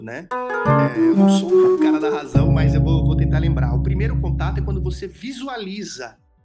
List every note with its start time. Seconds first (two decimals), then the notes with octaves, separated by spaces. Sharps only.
0.31 B3
0.49 G#4 A#4
0.65 C#3 A3 D4 C5
0.95 E4
1.15 G3
1.50 F#4
1.79 D#4
2.02 A4
2.35 C2 A2 C#3 E3